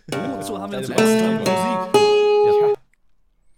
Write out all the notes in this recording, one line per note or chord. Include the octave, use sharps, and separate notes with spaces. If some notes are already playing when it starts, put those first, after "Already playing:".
G2
A3
F#3
G#4